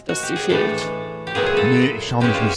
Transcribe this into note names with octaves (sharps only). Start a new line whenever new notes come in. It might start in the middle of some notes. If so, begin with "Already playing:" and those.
F#4
G4
G#4
A2 E3 A3 D4 A4
G4
A#2 F#3 B3 E4 G#4
G#4
A4
B2 G#3 C#4 E4 G4
F4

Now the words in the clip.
dass die fehlt? Nee, ich schaue mich nicht